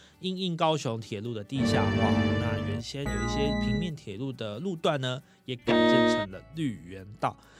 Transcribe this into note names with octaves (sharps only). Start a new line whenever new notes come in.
G1 D#2 A2 A3 D5
A#1 G#3 B6
A#2 D#4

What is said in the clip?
因应高雄铁路的地下化，那原先有一些平面铁路的路段呢，也改建成了绿园道。